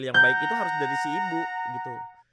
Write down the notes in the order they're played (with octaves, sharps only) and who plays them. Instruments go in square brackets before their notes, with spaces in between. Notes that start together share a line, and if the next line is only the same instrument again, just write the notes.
[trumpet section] F#5 A#5 [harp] G6